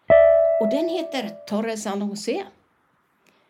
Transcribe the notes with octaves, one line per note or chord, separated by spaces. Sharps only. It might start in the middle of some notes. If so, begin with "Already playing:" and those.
D5 E5